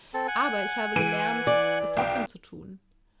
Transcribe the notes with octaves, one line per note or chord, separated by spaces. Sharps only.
C4 A4
F#5 G#5
E3 D7 D#7
D5
B1 G5